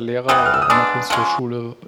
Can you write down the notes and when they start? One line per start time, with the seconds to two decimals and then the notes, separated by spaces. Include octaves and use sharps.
0.28 E3 G3 B3 D#6
0.38 F#6
0.45 F6
0.54 E6
0.62 D#6
0.70 G#3 B3 D4 D6
1.10 F3 G#3 C#4 G#5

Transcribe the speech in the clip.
Lehrer an der Kunsthochschule